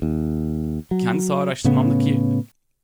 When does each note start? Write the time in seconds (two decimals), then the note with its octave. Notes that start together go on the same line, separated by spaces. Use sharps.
0.02 D#2
0.91 F#3
1.64 A2 C#3 B3